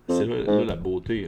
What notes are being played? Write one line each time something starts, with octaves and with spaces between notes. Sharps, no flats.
F2
G#2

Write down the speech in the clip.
C'est là, la beauté.